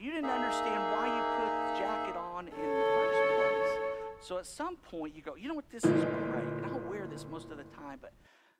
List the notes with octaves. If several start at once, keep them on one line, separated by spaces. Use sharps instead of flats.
A#3 D#4 G#4 E5
A4 C#5
G1 A#2 E3 A3 F4 D#5